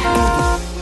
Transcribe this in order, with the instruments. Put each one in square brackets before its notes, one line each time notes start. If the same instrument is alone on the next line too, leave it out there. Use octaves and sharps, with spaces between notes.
[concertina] F4 A#4